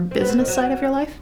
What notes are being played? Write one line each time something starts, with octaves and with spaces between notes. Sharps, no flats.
C4
B3
C4
D#3
F#3